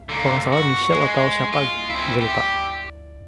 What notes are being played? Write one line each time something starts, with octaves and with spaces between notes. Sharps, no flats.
D3 A#3
F#4
G#3
F4
C4 E4
G4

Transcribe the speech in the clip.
kalau nggak salah Michelle atau siapa gue lupa.